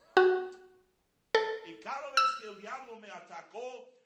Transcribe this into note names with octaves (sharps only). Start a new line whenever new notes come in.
F#4
A4
E6